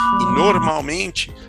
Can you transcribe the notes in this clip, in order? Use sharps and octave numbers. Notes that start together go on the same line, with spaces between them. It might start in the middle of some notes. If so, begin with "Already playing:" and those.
Already playing: A#3 B5 D6 F#6
G3
F#3
B2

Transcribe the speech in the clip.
e normalmente